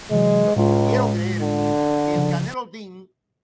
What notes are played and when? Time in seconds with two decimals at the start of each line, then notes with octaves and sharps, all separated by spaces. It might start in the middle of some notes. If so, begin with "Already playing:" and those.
0.11 C3 E3 F#3 G#3
0.56 C#2 A2 G#3 F4
1.41 D3
2.15 C#3 F3